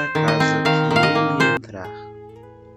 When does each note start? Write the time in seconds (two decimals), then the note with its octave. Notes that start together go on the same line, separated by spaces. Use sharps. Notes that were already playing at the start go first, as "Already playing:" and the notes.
Already playing: C5
0.15 D#3
0.28 D#5
0.40 C4
0.65 D#3 F5
0.91 D#3
0.96 F5
1.03 D#5
1.15 A#3
1.40 A#2 C5